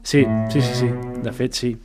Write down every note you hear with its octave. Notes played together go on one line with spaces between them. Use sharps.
A2
B2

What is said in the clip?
Sí, sí, sí, sí. De fet, sí.